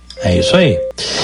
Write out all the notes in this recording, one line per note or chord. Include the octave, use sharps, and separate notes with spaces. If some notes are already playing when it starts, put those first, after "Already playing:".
C5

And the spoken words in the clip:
é isso aí.